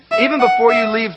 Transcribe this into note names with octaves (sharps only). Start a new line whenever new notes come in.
E5
F#5
E5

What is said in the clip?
even before you leave